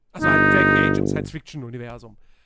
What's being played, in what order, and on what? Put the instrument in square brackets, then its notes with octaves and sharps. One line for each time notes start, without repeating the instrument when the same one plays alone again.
[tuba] G1 [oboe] D#4